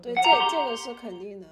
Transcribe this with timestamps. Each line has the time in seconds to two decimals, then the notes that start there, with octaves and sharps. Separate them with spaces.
0.17 F#5
0.25 A#5
0.32 G4
0.40 C6